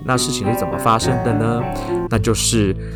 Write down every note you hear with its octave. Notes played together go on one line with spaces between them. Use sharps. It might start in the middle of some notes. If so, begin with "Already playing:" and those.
B2
G3 C4
C3
D#3 F#3
D3
F#3 A3 C4
F3